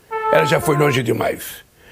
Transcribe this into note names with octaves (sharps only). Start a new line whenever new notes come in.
A4
F4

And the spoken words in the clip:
Ela já foi longe demais.